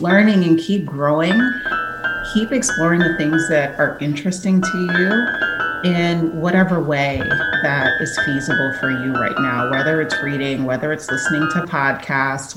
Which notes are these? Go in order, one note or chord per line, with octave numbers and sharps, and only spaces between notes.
G6 A6
A6
F#6 G#6
G6
E6 F#6
F6 G6
F#6 G#6
G6 A6
F#6 G#6
E6 F#6
G#6
G6 A6
F#6 G#6
G6
G#6
F6 G6
E6 F#6
G#6
G6
F#6 G#6
G6 A6
G#6
G6 A6
G6 A6
F#6 G#6
F6 G6
E6 F#6
D#6 F6
E6 F#6
A6
F#6 G#6
G6 A6
F#6 G#6
F6 G6
D#6 F6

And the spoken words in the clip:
learning and keep growing, keep exploring the things that are interesting to you in whatever way that is feasible for you right now whether it's reading whether it's listening to podcasts